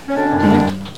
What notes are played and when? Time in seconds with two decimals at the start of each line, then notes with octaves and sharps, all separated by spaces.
0.08 C#4
0.15 B2 D3 D4
0.28 F#1 C#4
0.39 D3 D4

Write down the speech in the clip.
嗯，